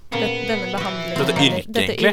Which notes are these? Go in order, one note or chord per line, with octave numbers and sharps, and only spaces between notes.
A#2 C#3 A#3 B3
F#4 G4 B4 E5
F#3 C4
D#3 A#3 D#4